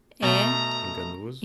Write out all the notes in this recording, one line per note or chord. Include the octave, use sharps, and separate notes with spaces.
B2 A3 A#5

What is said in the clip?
é enganoso.